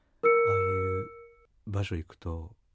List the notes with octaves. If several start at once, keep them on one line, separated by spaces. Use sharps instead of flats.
A#4 E6 C#7